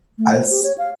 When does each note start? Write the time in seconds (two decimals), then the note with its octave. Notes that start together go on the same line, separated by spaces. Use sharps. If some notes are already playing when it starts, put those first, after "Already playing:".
0.18 A3
0.32 C5
0.50 G4
0.63 C#5
0.78 F5